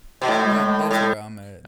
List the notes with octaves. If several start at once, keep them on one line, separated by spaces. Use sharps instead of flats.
B2
A2 A3
G#3
A2